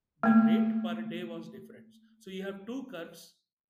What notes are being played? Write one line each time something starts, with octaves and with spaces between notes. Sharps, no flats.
A3 A#3